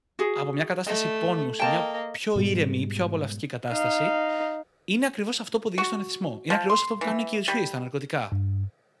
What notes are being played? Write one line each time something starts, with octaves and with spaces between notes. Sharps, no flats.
F#4 G#4
A3 D#5
A#3 D#5 G5 A5
G#2 B2 G3 G#3
D#4 F5
F#4
F3
C6
E3
G3
G2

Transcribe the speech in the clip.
από μια κατάσταση πόνου σε μια πιο ήρεμη ή πιο απολαυστική κατάσταση, είναι ακριβώς αυτό που οδηγεί στον εθισμό. Είναι ακριβώς αυτό που κάνουν και οι ουσίε, τα ναρκωτικά.